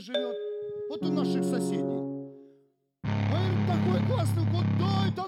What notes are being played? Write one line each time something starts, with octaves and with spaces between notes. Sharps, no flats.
G#4 D5
C#3 F#3 F4
C#2 G#2